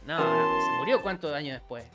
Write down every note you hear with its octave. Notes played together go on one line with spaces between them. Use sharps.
F#2 E3 B3 A#4 A5 C6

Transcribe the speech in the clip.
No, no. ¿Se murió cuántos años después?